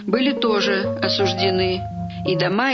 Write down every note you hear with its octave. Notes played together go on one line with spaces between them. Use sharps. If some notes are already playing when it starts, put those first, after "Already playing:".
Already playing: G#3
A#3 C#5
A#4
A#3
C5
G#2 C#5
D#5
G#2 G5
F5
D#2
F3
D#3 C#5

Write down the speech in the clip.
были тоже осуждены, и дома